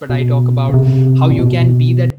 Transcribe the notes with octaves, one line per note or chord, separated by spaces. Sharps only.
B2
C#3
C3
A#2
B2